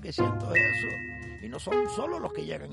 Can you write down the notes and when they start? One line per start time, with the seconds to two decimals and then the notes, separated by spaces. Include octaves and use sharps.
0.18 G#2 B2 F4
0.55 A#6 B6 E7
1.71 G#4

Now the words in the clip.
que siento es eso. Y no son solo los que llegan